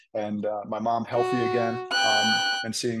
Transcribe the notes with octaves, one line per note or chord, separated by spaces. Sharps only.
F#4
G5 F#6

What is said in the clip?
and uh, my mom healthy again, um, and seeing